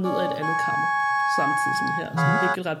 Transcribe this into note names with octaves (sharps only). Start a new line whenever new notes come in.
C#4 D5
G#5 C#6
G#4 C#5 F5 F#5 B5 F#6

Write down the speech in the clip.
ned i et andet kammer samtidig sådan her, sådan mm-hmm. vinkelret